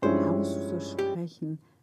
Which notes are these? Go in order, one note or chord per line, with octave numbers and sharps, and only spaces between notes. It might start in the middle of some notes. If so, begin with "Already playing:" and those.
G2 F3 G#3 C#4 E4 C5
G4